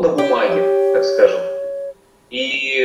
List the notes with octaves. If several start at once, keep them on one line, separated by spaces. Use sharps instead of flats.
G4 C#5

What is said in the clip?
на бумаге, так скажем. И